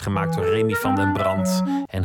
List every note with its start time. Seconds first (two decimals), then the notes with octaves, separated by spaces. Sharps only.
0.13 E3
0.38 A4
0.72 A#4
0.83 C4
0.96 D4
1.17 E5
1.36 F#3
1.66 C#4